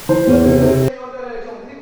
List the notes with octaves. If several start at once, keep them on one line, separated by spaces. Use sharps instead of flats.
E3 C5
E2
C3
C3